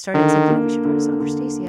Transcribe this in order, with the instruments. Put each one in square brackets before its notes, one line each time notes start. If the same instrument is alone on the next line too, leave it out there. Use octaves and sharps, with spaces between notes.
[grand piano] D3 [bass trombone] D#3
[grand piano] A#3
D3
D3